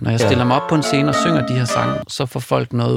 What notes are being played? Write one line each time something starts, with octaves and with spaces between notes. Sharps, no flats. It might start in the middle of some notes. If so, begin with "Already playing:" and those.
F3 A4 A#4 C#5 D5 A5
B5 C#6
A#3 A4 E5 F5
A3 A#3 C#4 D#5
G3 D4 D5 D#5